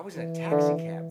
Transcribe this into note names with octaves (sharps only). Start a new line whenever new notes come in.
E3
D3